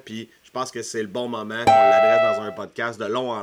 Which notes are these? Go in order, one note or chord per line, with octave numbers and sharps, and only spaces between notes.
E5 G5